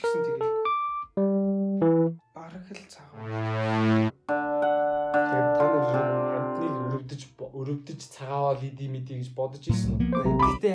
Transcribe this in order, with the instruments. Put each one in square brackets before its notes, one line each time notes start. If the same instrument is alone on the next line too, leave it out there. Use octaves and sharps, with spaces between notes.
[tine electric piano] A#4
A4
D6
G3
E3
[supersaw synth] A2
[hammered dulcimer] D3
F#5
D3
F4
C3
[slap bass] A2 F#3
[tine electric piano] C2
[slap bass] F3 A#3 B3
[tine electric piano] C5 D6
[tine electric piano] A1 C3 A#5 [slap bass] F#3
[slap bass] C2 [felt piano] B5 D6